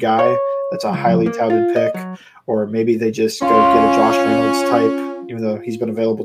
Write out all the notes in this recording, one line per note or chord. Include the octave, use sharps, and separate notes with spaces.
C#5
C#2
A#3
F4
D#5
F#3
C#4 F4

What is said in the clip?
guy that's a highly touted pick. Or maybe they just go get a Josh Reynolds type, even though he's been available